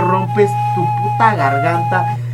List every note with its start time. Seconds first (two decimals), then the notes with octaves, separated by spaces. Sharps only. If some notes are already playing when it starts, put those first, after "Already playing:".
Already playing: A5
0.27 G#5
1.37 F5
1.73 G#5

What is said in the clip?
rompes tu puta garganta